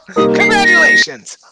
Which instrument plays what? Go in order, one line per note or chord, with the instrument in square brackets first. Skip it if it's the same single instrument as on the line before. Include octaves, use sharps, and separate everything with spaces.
[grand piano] C3 G3 A#3 D#4 A#4 [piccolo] D#6
[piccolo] C7
A#6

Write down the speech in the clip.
congratulations.